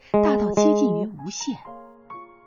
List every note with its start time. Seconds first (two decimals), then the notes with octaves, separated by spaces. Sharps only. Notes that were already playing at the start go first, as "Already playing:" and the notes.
0.14 G#3
0.57 G#3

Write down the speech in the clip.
大到接近于无限。